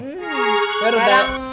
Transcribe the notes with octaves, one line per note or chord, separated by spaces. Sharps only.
G#4 A#5 C#6 F6
C#6 F#6